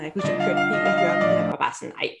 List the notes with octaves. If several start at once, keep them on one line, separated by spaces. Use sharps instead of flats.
D5
D3 G3 D4 F4 D#5
F5
F5
D3 G3 D4 F4 D#5
F5
F5
D#5
A2 F3 A3 D4 D5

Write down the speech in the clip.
og jeg kunne jeg kørte bil og hørte den, og jeg var bare sådan, nej,